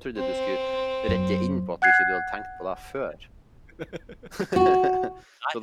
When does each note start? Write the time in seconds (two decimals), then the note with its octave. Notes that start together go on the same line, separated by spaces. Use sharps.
0.17 C4
1.08 F#2
1.82 F#5 F#6 G#6 C7
4.56 F#4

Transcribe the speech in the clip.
trodde jeg du skulle redde inn på at du ikke du hadde tenkt på det før. Så